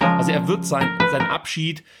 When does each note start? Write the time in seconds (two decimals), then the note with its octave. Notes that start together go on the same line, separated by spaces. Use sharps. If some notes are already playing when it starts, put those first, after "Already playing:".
0.01 C#3 F3 G#3 A#4
0.81 A#4
1.00 B4
1.20 A#4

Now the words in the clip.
Also er wird sein, sein Abschied